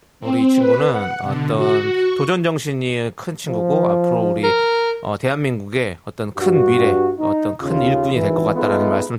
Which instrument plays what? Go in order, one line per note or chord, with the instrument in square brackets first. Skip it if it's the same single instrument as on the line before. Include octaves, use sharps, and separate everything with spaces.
[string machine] C4
B4
F#5
D3
F#4
C#6
[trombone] F3
[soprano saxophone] A#4
[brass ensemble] G2 F#4
D#4
D#2 C#3 F4
G#1 E3
G#3 A3 B3 D#4 F4 B4